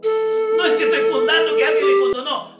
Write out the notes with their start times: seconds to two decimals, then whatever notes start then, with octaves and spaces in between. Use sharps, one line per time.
0.03 A4
1.81 G4